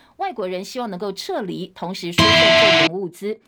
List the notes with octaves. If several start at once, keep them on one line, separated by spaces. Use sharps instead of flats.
D3 E4 C6